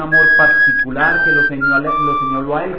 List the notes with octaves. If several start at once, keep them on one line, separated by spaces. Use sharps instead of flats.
G#6
G#6
G6
F6
D6